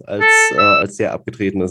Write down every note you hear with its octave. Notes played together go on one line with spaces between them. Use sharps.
A4
E6